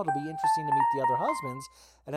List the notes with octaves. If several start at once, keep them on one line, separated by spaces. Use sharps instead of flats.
G5
A5
A5
A#5
A#5
C6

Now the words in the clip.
it'll be interesting to meet the other husbands and